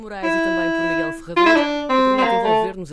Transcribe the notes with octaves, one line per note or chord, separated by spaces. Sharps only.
E4
F4
E4
D4
C4
C4
A#3
A3